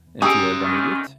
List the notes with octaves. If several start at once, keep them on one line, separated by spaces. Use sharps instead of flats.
C#4 G4 G#4 A#5 D#6 E6 D7
F#2 D3 D#3